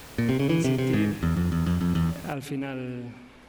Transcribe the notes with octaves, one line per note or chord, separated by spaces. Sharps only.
A#2
C3
C#3
E3
C3
C3
G#2
E2
F2
E2
F2
F2
E2